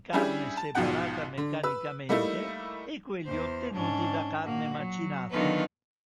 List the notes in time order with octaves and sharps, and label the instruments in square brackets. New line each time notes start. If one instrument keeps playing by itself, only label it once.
[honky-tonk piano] G3 C#4 D4 E4 G4 G#4
A5
B1 G#2 B2 F3 F#5 G5
D3
B4 E6
G3 A3 A#3 D#4 E4
[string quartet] E2 C5
G#2 C#4 D4
A#2 A#3 F#4
F#3
D3 D#3 F#3 B3 F4 B4